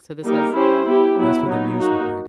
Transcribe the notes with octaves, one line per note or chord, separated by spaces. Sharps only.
G3 A#3 D#4 G4 A#4
C#4 E4 G4 C5
B3 E4 G4
F#3 B3 E4
F#3 B3 D#4
A#3 D#4 F#4